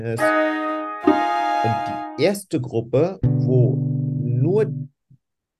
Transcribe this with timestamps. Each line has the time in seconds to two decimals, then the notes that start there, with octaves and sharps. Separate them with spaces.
0.18 D#4 G#4 D#5 F#5
1.04 D#4 F4 F5 G#5
3.23 B2 D3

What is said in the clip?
es. Und die erste Gruppe, wo nur